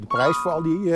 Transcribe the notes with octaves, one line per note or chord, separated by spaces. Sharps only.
B5 C#6 D#6 F6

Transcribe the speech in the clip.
de prijs voor al die.